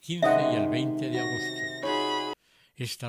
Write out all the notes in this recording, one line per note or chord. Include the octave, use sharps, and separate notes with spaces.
C3 D#3 G#3 C#4 D#5 E5 F#5
F#4 A#6
D#4 F4 F#4 G#4 C#5 B5